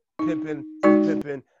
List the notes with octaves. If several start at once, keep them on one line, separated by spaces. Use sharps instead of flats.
D#4
G#3 D#4 F#4 D5